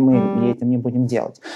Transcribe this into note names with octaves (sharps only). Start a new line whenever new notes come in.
G3